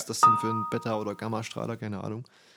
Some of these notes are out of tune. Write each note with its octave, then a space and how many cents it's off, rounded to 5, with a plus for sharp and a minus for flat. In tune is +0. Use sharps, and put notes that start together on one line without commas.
A#5 +20 D#6 +0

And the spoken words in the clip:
ist das denn für ein Beta- oder Gammastrahler? Keine Ahnung.